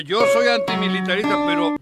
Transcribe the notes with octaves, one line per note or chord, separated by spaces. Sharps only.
C#5
F#3
D4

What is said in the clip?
yo soy antimilitarista, pero